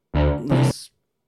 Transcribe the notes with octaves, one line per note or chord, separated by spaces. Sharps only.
D2
C3 E3